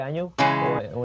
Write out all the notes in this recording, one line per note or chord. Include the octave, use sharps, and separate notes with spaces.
C#3 E3 G#3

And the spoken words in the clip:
año o, o